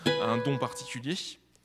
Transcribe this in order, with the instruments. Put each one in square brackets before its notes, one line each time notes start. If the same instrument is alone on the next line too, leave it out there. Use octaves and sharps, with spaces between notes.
[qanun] B4 G#5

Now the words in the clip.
un don particulier.